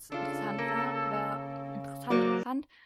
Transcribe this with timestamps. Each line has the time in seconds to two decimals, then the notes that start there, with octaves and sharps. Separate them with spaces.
0.12 C#3 D4 F4 A4
0.58 A#3
2.10 F#3 A#3 F#4 C5 D5 D6